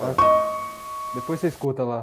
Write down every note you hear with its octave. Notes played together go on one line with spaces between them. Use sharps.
D#5 C#6